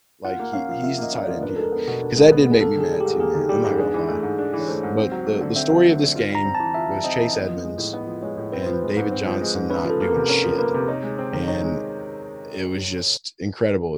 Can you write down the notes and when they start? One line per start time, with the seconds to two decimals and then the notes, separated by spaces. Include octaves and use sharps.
0.25 F4 F#5
0.40 A#3
0.53 C#4 F5
0.69 F3 F5
0.83 F4 E5
0.98 A#3 D#5
1.12 C#4
1.23 D5
1.28 F3
1.42 D4 B4
1.49 A#4
1.56 G#3 A4
1.64 A#4
1.72 B3
1.87 B2
2.02 D4
2.16 G#3
2.32 B3
2.46 B2
2.51 G#4
2.60 A#3 A4
2.76 D#3 G#4
2.91 G3
3.00 G#2 G4
3.19 A#3 G#4
3.35 D#3
3.49 G3 G4
3.64 G#2
3.79 D4 G#4
3.94 E3
4.09 A3
4.23 G#2
4.38 D4 G#4
4.53 E3
4.60 C#5
4.68 A3 C5
4.83 G#2
4.97 C4
5.12 F#3
5.27 A3
5.41 D3
5.56 C4 E5
5.71 F#3
5.85 A3
6.01 D3
6.15 F4
6.30 G3
6.35 A#5
6.45 C4
6.55 A5
6.60 E3
6.74 F4 E5
6.89 G3
7.04 C4 D#5
7.19 E3
7.33 B3
7.49 F3
7.64 G#3
7.78 A2
7.93 B3 D#5
8.07 F3
8.22 G#3 C#5
8.38 A2
8.52 C4 B4
8.62 F3 C5
8.73 B4
8.82 G#3
8.97 G#2
9.11 C4
9.26 F3
9.41 G#3
9.55 G#2
9.70 C#4 B4
9.85 F3 A4
10.00 A#3
10.10 C3 A#4
10.29 C#4 A#4
10.44 F3
10.58 A#3 B4
10.74 C3
10.88 D#4 C#5
11.03 G#3
11.18 C4
11.33 D#3
11.48 D#4 C#5
11.62 G#3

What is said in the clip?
like he he's the tight end here, because that did make me mad too, man. I'm not gonna lie. But the the story of this game was Chase Edmonds and David Johnson not doing shit, and it was just incredible.